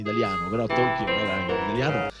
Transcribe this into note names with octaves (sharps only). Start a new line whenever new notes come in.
G#4
C3 E3 G4
E2 C4
E3 E4 F#4 A#4
G#2 C#3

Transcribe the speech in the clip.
italiano però Tolkien non era in italiano